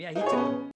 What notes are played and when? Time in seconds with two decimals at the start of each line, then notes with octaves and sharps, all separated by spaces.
0.15 D#4
0.21 G#4
0.26 C#5
0.32 B3
0.37 C#4